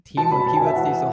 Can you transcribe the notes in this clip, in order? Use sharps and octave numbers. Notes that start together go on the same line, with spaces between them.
B2 A5
B2 B5
B2 A5
B2 G#5
E5
E2 F#5